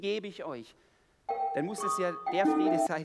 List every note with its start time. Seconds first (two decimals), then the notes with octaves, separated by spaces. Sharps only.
1.29 A#4 F5 G5
1.78 G#4 C#6 D#6
2.26 F4 F#5 G5
2.45 C#4 D#4 E4 A4
2.65 A#4 E5 G5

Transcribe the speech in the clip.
gebe ich euch, dann muss es ja der Friede sein,